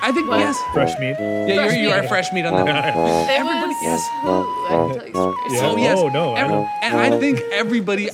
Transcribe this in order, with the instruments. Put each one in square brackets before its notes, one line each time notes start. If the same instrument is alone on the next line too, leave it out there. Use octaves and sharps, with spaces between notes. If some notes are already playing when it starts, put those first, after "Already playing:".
Already playing: [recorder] C#6
[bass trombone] G#2 [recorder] B5
[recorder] C#6
B5
[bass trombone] E2 [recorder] F#5
[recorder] D#5
[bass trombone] G#2 [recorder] E5
[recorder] F#5
[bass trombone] F#2 [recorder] G#5
[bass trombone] E2
[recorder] A#5
[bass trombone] E2
[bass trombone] F#2 [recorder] B5
[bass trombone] E2
[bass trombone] F#2 [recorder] C#6
[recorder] B5
G#5
[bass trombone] G#2 [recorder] A#5
[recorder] G#5
[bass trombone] G#2
[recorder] A#5
[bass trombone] A#2 [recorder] G#5
[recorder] A#4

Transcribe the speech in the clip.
I think What? yes. fresh meat. Yeah, Fresh you're, you are fresh meat on that one. It Everybody- was. yes. Ooh, I can tell you stories. Yeah. Oh yes. Oh, no, I Every- know. And I think everybody.